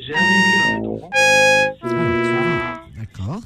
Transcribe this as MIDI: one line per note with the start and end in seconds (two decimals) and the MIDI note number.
0.16 0.59 45
0.16 0.59 54
0.16 0.59 55
0.16 0.76 82
0.62 0.95 33
1.14 1.66 32
1.14 1.66 72
1.14 1.67 80
1.84 2.60 47
1.84 2.60 58
1.84 2.84 64
1.84 2.60 65